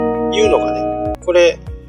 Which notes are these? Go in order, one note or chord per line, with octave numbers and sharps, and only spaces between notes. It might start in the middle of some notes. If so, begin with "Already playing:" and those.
Already playing: A#3 D#4 A#4 D#5 F#5
D#4 G#4 D#5 F#5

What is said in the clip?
いうのがね、これ、